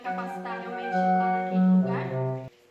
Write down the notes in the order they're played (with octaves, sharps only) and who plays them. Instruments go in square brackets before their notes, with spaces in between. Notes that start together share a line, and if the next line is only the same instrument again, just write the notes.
[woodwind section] F#3 F#5
G5
F#3
G5
F#3
F#5
G5
F#3 F#5
F#3
F#3
C3
C3